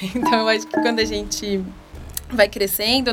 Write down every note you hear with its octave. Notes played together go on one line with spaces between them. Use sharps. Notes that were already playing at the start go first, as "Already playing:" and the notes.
D#4 B5
D#4 D#5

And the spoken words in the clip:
Então, eu acho que quando a gente vai crescendo.